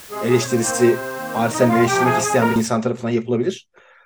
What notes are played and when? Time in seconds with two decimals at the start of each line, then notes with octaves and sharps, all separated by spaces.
0.09 C3 G#3 G#4
0.27 G#3 G#4
0.41 C#5
0.45 D#3 A#3 C4 C5
0.63 C4 C5
0.81 C3
1.16 D#3 A#3
1.51 F2 D#4 D#5
1.69 F4 F5
1.87 C3 F3 G4 G5
2.04 G#4 G#5
2.23 F2 G#4 G#5
2.40 A#4 A#5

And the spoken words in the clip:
Eleştirisi Arsenal'i eleştirmek isteyen bir insan tarafından yapılabilir.